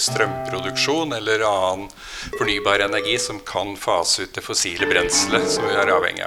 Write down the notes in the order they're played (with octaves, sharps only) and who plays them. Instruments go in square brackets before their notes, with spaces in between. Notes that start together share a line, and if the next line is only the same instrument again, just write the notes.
[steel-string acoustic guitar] C3
[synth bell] G#4
B4
D6
[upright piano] D3 A4 A6 E7 F#7
G2 C#4 C#7
F#2 D3 D#3 F#3
A#3 C#4 G4 A4 C5
D#3 A#3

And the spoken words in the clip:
strømproduksjon eller annen fornybar energi som kan fase ut det fossile brenselet som vi er avhengig